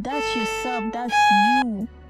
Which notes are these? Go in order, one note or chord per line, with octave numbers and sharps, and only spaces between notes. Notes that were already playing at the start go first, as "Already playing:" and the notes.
A4
G#5